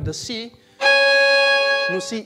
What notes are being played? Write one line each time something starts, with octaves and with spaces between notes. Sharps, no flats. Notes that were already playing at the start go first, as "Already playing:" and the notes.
C#5 G#5